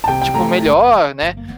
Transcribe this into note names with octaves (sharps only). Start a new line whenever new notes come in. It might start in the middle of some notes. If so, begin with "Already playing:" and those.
A5
C3 G5
G5
A3 A#5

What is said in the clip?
tipo, melhor, né?